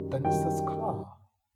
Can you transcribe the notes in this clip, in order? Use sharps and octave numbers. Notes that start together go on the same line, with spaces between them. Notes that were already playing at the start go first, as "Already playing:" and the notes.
Already playing: F#2 D#3 G3
F#2 D#3 G3 G5